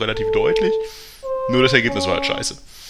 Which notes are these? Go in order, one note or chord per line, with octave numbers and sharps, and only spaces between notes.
A4
C5
C#4